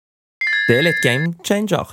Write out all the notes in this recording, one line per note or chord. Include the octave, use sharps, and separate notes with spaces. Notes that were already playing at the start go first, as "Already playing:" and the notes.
C7
A6
G#6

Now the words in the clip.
det er litt game changer.